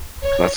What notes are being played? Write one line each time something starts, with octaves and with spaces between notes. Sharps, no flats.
C#5